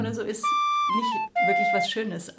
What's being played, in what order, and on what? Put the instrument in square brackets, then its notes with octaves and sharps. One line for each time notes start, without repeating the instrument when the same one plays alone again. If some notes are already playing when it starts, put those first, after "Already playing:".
[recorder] D6
C6
B5
A5
F5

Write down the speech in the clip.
oder so, ist nicht wirklich was Schönes.